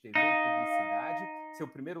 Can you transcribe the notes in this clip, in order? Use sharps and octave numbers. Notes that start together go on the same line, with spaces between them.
D#4 F5